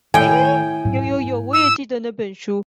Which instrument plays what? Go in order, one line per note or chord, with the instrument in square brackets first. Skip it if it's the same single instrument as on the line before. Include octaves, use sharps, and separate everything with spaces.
[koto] A2 G5 [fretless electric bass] D#3 A3 [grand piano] G#5
[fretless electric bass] G#2 F#3 C4
[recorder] E6